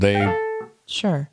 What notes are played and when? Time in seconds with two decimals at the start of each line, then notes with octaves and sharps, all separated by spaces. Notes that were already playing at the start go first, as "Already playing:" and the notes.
0.15 G5
0.20 F5
0.26 A4